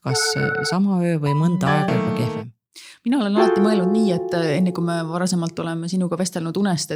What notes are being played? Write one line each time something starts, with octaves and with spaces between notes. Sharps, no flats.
A4 F#5
B5
F#3
G4 D5 G#6
D#3 A3 A#3
F4 F#4 G#4 A4 F5 G5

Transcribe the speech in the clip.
kas sama öö või mõnda aega juba kehvem mina olen alati mõelnud nii, et äh, enne kui me varasemalt oleme sinuga vestelnud unest,